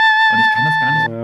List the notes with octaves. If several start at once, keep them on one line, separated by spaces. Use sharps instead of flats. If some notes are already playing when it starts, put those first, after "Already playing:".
Already playing: A5
A5